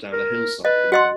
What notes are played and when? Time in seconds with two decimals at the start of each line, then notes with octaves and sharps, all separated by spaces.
0.13 A#4
0.65 B4 D#5
0.92 F#4 D#5 F#5 C6